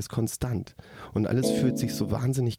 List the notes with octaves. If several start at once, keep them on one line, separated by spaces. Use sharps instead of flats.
D3 A3 B3 C#4 E4